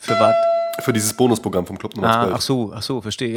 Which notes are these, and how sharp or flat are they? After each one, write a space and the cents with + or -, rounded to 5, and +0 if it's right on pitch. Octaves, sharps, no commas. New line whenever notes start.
E5 +35